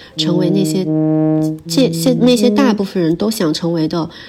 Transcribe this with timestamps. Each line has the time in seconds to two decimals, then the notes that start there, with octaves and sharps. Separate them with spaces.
0.17 D#3
0.84 D#3
1.66 E3
2.36 G#3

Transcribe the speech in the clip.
成为那些，这现那些大部分人都想成为的